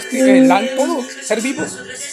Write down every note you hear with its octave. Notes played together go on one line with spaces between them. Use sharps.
C4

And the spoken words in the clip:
el todo, ser vivo,